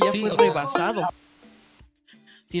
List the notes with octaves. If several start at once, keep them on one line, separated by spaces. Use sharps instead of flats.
C5
A#4
F4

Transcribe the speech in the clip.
ya Sí, fue sea- rebasado. Si